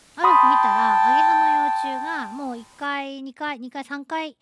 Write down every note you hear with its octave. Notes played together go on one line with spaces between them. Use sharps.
G5 A5 B5 C6 D#6